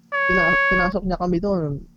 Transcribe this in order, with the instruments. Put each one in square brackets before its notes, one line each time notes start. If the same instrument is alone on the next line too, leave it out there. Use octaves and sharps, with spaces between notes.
[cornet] C#5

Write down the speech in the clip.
Pina, pinasok niya kami doon,